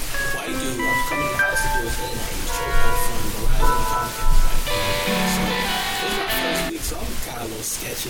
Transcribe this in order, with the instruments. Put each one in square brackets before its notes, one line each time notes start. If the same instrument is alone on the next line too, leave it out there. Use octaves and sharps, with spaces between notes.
[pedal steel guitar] C#5
C4
B5
D5
G6
A5
[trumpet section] A#4 B4 C#5 F5 A#5 B5
[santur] A4 B4 E5
[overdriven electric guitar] B4 D5
F#3 A3
A4 B4
G4 F#5
F2 A3